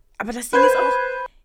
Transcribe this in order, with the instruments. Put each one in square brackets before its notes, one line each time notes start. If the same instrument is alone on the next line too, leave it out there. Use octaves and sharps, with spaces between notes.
[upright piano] B4 C5 G#6